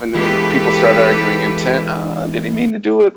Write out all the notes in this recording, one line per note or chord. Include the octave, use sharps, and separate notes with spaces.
E3 G#3 G4 A4 B4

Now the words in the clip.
and then people start arguing intent. Uh, did he mean to do it?